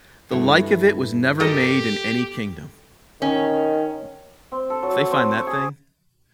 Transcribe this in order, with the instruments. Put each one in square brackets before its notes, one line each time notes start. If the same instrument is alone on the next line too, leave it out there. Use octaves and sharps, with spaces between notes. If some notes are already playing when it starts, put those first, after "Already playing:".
[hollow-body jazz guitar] G2 E3 A3
[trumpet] G4 [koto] A4 A#4 D#5
[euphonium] D#3 [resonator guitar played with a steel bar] C#4
[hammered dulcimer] C4
A4
F#3
C4
C#6
G#4